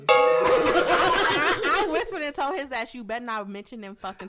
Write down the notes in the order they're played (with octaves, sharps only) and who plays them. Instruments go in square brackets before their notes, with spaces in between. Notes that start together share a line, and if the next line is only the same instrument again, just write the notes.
[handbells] B4 C5 D#5 G#5 C#6 D#6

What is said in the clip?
And she, I, I whispered and told his ass, "You better not mention them fucking